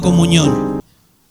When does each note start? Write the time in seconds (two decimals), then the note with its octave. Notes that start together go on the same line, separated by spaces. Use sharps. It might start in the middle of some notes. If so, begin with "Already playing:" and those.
Already playing: E2 C#3 F3 A3
0.43 D3 G3 C4 D#4 G#4